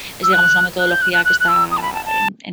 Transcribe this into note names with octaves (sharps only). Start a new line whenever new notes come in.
E6
F#6
F#6
G6
F#6
F#6
F#6
F#6
E6
D#6
A5
B5
A5
A5